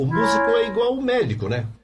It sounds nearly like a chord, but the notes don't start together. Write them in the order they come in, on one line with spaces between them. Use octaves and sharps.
E4 F4 A#4 C#4 C#5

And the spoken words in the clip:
O músico é igual o médico, né?